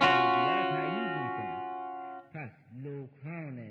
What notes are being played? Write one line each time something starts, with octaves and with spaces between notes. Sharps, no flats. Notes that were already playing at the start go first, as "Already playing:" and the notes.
C#4 F4 F#4